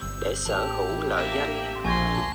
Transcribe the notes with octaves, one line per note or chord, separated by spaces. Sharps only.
G4 F7
A#3 E5
A#1 G#5 C6 C#6 G#6 A#6